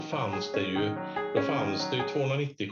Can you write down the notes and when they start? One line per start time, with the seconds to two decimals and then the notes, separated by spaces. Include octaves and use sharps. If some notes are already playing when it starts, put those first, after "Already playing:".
Already playing: D#3
0.12 F#3
0.33 G#4
0.54 C#4
0.75 D#3
0.96 F#3
1.16 G#4
1.37 C#4
1.58 D#3
1.80 F#3
1.99 G#4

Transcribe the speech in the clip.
fanns det ju då fanns det 290